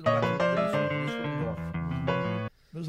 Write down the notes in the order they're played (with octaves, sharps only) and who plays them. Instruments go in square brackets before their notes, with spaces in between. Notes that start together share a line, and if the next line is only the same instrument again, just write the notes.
[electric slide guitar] A#2 [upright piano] C#5 D#5
[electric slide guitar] F3 [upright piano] B4 C#5
[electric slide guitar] F3 [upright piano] C5 D5
[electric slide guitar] G#3 [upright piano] D5 E5
[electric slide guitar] D3 [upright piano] C5 D5
[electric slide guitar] D3
A#3
D3
E2
E2
E2
C3
[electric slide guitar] F3 [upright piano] B4 C#5
[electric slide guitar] A2